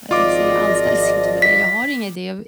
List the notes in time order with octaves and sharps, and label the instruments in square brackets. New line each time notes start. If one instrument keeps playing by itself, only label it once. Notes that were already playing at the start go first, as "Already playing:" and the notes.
[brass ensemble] G#1 F3 D5 [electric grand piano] F4 D6 [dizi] D#5
[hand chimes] B6